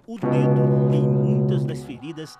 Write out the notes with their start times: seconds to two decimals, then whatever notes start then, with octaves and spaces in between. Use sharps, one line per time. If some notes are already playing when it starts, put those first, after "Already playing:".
0.22 C#2 B2